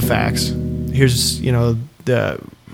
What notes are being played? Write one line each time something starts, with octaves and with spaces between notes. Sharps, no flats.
D#2 B2 G3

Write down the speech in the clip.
facts. Here's you know the